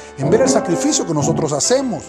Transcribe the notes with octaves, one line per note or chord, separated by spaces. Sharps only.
B1 F#2 F3
G#3 C4 C#5
A1 D2 C#4 F#5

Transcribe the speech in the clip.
en ver el sacrificio que nosotros hacemos.